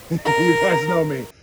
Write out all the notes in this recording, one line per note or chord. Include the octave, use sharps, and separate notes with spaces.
A#4